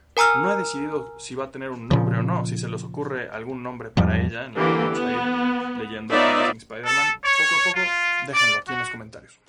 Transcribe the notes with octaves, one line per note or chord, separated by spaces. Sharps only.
A#4 G#5 A#5 E6 F6
A#2 C#3 F3
E2 G#2 F3 G3
D3 E3 A#3 G4
B3
B3 D#4 F4 C#5 D5 E5
A4
C#5
F4
D5
F#4